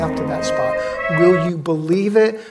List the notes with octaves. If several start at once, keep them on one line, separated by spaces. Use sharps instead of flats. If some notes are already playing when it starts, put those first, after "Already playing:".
Already playing: E2 D#3 A3 C4 D#4
C5 D#5
C#5 E5